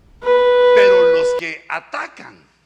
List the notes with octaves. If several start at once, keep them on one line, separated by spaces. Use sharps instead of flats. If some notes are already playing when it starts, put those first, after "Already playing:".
B4